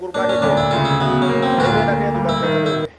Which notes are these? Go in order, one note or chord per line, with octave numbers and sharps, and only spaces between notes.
A#3 D4
C#4
D2 D4
E4
C#3 F4
E4
F#3 B3
C#4
A#3
C4
D2 F#4
F4
A#3
G2
E4
D#3
E4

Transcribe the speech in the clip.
gurbaan ni deeme deemee dhaqee dubartoota dhoowwe